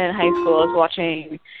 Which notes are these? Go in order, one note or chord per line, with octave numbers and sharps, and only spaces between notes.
F4
A#4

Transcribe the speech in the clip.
in high school. I was watching